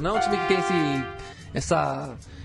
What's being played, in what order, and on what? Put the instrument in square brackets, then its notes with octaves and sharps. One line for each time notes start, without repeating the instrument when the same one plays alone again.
[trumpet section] F4 G4 [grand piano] F5 F#5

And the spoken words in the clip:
Não é um time que tem esse. Essa.